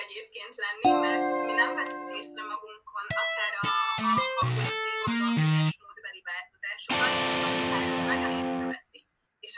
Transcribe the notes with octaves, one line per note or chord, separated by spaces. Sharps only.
D4 F4 C5 F#5
E5
A4
A3
C5
B1
A4
A#3
D#3
C4 F4 A4 C5 D5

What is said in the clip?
egyébként lenni, mert mi nem veszük észre magunkon akár a, a hangulati gondolkodásmódbeli változásokat, viszont a párunk nagyon észreveszi, és